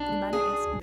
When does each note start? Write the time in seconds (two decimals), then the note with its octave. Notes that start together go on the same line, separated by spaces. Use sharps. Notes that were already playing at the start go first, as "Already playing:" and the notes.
Already playing: D4
0.33 G#4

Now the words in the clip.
in meiner ersten